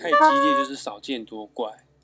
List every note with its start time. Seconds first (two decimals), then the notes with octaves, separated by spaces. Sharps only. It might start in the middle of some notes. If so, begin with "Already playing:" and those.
0.12 D5
0.20 D#4
0.29 C#5